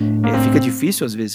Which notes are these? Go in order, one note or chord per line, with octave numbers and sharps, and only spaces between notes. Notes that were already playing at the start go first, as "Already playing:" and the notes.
Already playing: A2 A3 D4
A#3
C4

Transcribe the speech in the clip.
é, fica difícil às vezes